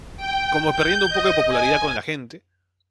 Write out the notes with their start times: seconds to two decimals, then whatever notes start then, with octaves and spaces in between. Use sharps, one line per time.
0.17 G5
0.71 G6
1.09 D#5
1.49 G#5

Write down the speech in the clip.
como perdiendo un poco de popularidad con la gente.